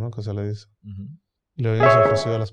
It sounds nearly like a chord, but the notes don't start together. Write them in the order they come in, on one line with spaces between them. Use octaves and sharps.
G#4 E5 C#5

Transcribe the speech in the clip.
¿no? Que se le dice. Y le habíamos ofrecido a las